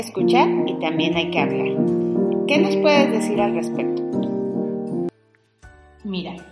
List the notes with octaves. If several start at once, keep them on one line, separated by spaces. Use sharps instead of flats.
F3 A#3 F4
D#3 C4 D#4
F3 D#4
C3 D#3 G3
F3 A#3 D#4
D#3 G3 A#3 F4
D#3 G3 D#4
D#3 G3 A#3 D#4
D#3 A#3 F4
D#3 C4 F4
C3 G3 A#3 D#4
D#3 G3 A#3
F3 C4 F4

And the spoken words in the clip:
escuchar y también hay que hablar. ¿Qué nos puedes decir al respecto? Mira,